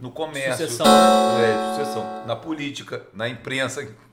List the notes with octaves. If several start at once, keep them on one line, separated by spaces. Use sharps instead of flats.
A3 C#4 E4 F#4 C5 E5